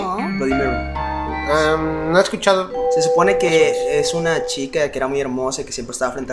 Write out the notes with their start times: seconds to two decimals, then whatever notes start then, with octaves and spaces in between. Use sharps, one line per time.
0.18 G3 C#7
0.51 C#2 D#4 F5
0.95 D#3 D#5 A5
1.28 G5 B6
1.66 G#4 C5
2.70 B4 G5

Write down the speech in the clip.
No. Bloody Mary? No he escuchado... Se supone que es una chica que era muy hermosa y que siempre estaba frente